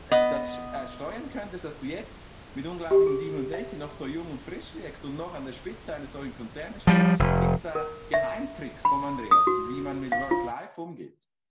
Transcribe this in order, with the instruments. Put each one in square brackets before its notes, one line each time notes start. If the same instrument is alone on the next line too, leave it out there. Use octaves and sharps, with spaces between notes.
[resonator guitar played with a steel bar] B3 D#5
[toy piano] G4
G#4
E5
[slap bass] F3 G3
F1
[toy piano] A#4
E5
B5
D#6
F#4
F5
F4